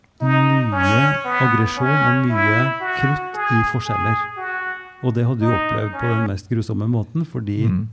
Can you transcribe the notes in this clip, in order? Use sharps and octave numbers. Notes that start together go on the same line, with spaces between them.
D#4
C#4
B3
C#4
E4
F#4
G#4
G#4
F#4
D#4
C#4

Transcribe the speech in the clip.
mye aggresjon og mye krutt i forskjeller. Og det hadde du opplevd på den mest grusomme måten, fordi mm.